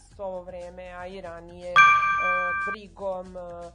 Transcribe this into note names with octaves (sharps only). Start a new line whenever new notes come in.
D6 G6 D7